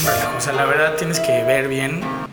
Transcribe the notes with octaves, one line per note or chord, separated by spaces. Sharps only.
G4 D5 D#5 F5
B2 D#3
G#4 A#4 G5
E4
A#2 D#3 C4 G4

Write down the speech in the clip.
Un relajo. O sea, la verdad tienes que ver bien.